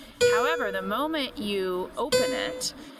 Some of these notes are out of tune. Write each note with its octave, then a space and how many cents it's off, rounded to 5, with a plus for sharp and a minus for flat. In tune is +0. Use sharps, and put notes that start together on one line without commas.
B4 -30
B4 +45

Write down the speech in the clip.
However, the moment you open it,